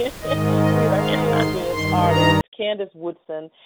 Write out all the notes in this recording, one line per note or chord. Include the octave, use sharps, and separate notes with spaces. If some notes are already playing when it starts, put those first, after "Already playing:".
G#2 D#3 D#5
D#5
F5
C6
G2 D#3 C6
A#5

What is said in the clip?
we are here with artist Candace Woodson,